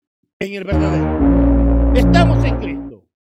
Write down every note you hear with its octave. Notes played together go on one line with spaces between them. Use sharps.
D#2
A#1 C#4